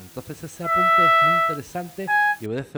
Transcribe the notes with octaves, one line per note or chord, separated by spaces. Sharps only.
E5
G#5